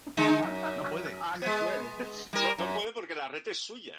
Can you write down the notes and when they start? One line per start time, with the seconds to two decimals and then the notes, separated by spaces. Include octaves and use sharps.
0.17 D3 G#3 D#4
0.43 F#2
1.42 G#3 B3
2.33 G3 A#4
2.58 F#2